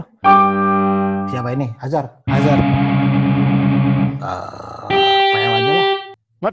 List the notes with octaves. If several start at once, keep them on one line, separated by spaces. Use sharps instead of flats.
G2 G5 D6
C2 C#3
G4